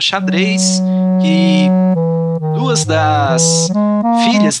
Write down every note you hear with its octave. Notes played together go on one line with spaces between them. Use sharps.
F#3
E3
D#3
G#2
E3
F#3
G#3
A#3
G#3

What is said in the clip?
xadrez, que duas das filhas